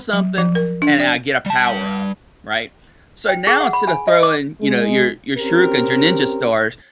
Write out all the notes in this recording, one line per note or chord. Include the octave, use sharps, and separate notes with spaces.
F#3
F3
A#4
D4
D5
G3 A5
G5
G#4
F#5
B5
G#5
D#5
D6
G#3
C4 C#4 G4 A#4